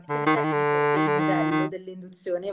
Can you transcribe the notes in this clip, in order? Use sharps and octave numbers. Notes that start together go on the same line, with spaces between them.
D3
D#3
D3
D#3
D3
D#3
D3
D#3
D#3